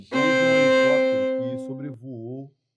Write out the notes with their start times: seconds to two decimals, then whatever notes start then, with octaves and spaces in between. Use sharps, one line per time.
0.13 C4 C5